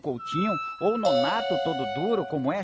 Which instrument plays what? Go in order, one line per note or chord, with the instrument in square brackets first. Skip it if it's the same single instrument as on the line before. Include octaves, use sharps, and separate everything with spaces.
[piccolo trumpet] E6
[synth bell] C#5 F5 [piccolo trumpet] F#5